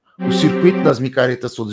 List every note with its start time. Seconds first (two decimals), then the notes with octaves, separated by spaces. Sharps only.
0.18 F#3 C4 G4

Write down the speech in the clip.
o circuito das micaretas todas.